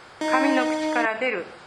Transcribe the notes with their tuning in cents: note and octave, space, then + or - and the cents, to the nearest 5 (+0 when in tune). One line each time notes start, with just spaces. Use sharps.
D#4 -5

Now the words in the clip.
神の口から出る。